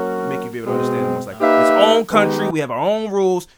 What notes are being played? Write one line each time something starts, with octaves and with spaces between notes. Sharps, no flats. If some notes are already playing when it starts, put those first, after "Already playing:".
Already playing: F#3 A#3 C#4 F#4 A#4
B2 G#3 C4
A#3 D#4 G4 B4 E5
D#3 G#3 B3 D#4 G4